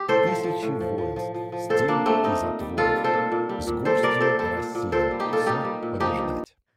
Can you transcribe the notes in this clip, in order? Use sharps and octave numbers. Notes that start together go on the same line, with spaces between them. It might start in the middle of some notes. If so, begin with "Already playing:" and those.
Already playing: G4
A2 A4 C5
F3
F3
A2
F3
F3
F3
F3
F3
A#2 A4 C5
A#2 A#3 D4
G3 A3 C4
G3 C4 D#4
A#2
G3
A#2 F4 A4
G3
A4 C5
A#2
A#2
G3
A#2
G3 A4 C5
G3 A#4 D5
A#2 A4 C5
G3 A4 C5
A#2
A#2
A#2 A4 C5
G3
D#4 G4
G3 F4 A4
A#2 D#4 G4
G3
A#2
F3 D#4 G4
G2